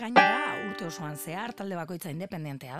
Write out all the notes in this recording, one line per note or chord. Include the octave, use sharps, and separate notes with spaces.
D4 G4 G5 G#5